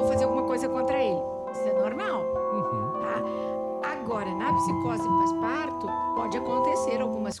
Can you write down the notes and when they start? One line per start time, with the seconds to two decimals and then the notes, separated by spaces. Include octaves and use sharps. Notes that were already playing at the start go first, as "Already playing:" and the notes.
Already playing: A2 G3 C5
0.16 E3
0.59 C4
1.03 B2
1.47 A3 C5
1.76 C5
1.91 F#3
2.06 C5
2.35 E4 F#4
2.65 F#4
2.79 A2
2.94 D5
3.23 C4 C6
3.68 F#3
3.82 A5
4.11 E3 C6
4.41 B5
4.56 E3
4.70 C6
4.99 E4 B5
5.43 B3
5.88 E4 A5
6.16 C6
6.31 C3
6.46 B5
6.75 A3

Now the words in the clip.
vou fazer alguma coisa contra ele. Isso é normal tá? Agora, na psicose pós-parto, pode acontecer algumas